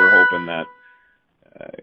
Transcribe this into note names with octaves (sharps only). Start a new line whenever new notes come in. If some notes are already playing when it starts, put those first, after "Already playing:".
Already playing: B4